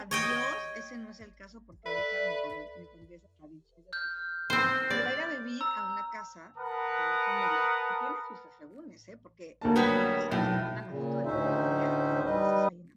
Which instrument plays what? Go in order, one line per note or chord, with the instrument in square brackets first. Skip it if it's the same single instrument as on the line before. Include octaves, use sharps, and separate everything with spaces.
[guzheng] C#5 D#5 G5
[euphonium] A4 [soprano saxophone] B4 [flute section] D5 [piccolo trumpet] E5
[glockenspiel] F6 G6
[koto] C4 C5
D5
[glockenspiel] A#5 E6
[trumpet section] A#4 B4 F#5 A5 D#6
[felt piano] D2 A#3 A5
[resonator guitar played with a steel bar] F#3 G3 B3
[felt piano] B1 [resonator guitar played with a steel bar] A2
[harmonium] A#2 C#3
D2 A2 C#4 D#4 C5 E5
G3 D#4 B4 D#5